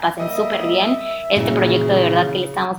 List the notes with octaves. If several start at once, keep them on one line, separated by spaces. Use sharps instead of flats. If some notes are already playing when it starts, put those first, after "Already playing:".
G3 A#3 D#5 E5
A#2 C#3 E3 F#4